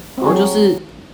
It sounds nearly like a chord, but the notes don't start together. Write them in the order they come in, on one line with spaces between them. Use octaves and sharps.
C4 F#4 G#4 F#3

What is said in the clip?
然后就是